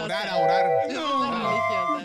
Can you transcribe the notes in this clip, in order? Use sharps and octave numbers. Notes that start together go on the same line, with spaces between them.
E5
B4 C#5 E5 G5
C#6
E5 F5 C6 D6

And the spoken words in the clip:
A orar, a orar. Esa es la religiosa,